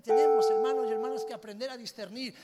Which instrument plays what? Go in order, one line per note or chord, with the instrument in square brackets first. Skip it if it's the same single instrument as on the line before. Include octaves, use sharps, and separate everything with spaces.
[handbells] A4 F#5 G5